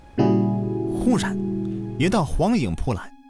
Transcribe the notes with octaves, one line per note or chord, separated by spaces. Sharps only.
A#2 C#3 G3 E4 F#4 G#4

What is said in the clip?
忽然，一道黄影扑来，